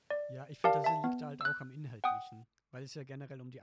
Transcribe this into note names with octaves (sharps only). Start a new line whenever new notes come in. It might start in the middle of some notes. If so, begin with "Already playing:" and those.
D5
G4 A#4 D5 F5 A5
E5 A5
B3
E6 F#6
F#5 G5 D#6